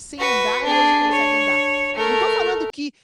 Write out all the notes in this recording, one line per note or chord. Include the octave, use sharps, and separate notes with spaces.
F#4 B4
D4 G#4
C#5
A3 A#4